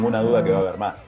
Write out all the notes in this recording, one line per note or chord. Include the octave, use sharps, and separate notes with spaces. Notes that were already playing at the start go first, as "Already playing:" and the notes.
Already playing: A2
E3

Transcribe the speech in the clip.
ninguna duda que va a haber más.